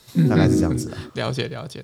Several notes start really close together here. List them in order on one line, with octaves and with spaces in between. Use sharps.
C4 A#3 F#4 D#4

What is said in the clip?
大概是这样子的。了解了解。